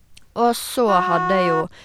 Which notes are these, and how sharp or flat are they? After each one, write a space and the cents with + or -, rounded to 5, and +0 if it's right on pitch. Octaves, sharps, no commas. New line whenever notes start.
F#4 -25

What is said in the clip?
Og så hadde jo